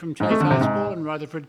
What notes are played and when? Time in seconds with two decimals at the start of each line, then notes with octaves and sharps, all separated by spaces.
0.20 G#2
0.30 A3
0.40 D3
0.51 C3
0.61 G#2